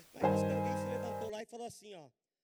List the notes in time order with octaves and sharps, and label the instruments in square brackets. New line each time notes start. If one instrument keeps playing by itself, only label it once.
[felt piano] G2 D#3 C5 G#5